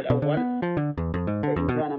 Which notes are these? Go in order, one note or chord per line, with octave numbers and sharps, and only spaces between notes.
B2
D3
B3
F3
D3
E2
F2
G#2
D3
E2
B2